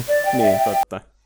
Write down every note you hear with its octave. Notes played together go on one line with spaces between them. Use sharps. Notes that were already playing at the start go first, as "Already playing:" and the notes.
D5
G5
E5
G5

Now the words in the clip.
niin, totta.